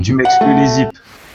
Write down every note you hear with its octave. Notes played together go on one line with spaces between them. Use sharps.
F#5
A3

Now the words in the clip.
tu mhm. m'exclus les zips.